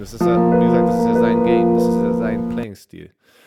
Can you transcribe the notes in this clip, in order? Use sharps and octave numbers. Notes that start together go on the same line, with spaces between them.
F3
A#3
B4
F4
F3
A#3
B4
F4
F3
A#3
B4